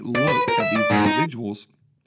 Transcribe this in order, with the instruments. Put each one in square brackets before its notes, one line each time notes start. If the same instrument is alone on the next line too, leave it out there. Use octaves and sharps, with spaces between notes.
[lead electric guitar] D5
B4
A#4
E5
D5
G#2
D#4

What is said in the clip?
looked at these individuals